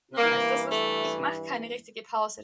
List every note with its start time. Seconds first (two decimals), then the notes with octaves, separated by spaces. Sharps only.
0.18 G2 E3 A#3
0.70 A3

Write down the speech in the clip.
Ne? Also das ist, ich mache keine richtige Pause.